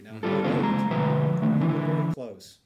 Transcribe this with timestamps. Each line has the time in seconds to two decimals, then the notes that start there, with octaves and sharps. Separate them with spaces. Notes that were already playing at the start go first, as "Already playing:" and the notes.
0.23 G3 F4 A4
0.44 F#2 C#3 E3 A#3 C4 F4
0.63 G#3 A#5
0.90 D2 B2 F3 B4 E5
1.42 D3 D#3 A3
1.61 D3 E3 E4